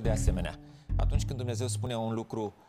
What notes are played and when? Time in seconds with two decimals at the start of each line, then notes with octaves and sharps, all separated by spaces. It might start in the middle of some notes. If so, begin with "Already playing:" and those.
0.05 D#1
0.27 D3
0.89 F1
1.14 G#2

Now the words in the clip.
de asemenea atunci când Dumnezeu spune un lucru